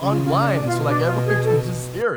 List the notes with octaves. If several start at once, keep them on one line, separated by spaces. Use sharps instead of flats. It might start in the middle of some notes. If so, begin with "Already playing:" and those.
Already playing: C#3
F4
F4
D4
D4
B2 F4
D4
F4
G#4
A4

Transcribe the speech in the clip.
online, and so like everyone can just hear